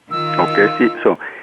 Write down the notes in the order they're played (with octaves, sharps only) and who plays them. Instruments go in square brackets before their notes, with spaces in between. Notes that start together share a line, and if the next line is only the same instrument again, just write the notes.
[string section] D#3 F4 [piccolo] E6